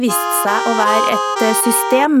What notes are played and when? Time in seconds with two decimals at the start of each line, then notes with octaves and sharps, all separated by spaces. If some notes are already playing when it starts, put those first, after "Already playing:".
0.09 F4 G#4
0.46 G4 A#4
0.85 G#4 C5
1.10 G#4 C5
1.36 G4 A#4
1.62 G4 A#4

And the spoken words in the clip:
viste seg å være et eh, system